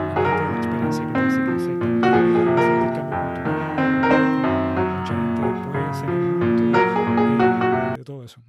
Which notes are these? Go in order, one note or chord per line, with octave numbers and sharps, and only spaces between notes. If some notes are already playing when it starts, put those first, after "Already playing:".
Already playing: F#2 D#3
F#3 G#4
A#4
G#4
A#2
D#3
C4
F3
A#2
F#4
F3 G#4
G#4
C3
A#3 A#4
C3
F2
D#3
C4
A#4
D#3 C4 C5
F#2
F#3
A#2
F#3 G#4
C#3
F3
A#2
F#3 A#3 A#4
G#4
A#2
G#4
F#3 F#4
F#4
C3